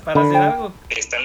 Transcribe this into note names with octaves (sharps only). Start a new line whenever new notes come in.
D3 B5
G5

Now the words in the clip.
para hacer algo? Están